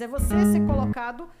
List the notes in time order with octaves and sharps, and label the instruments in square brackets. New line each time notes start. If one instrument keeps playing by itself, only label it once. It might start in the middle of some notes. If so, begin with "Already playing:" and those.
[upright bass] A3
[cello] G#2 [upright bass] G#3
[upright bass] A3